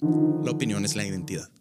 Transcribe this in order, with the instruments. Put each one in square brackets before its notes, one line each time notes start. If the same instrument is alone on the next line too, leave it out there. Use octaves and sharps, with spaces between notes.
[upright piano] D3 D#3 F3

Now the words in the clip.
la opinión es la identidad.